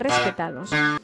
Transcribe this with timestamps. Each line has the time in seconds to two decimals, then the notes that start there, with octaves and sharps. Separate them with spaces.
0.09 A#2
0.72 D3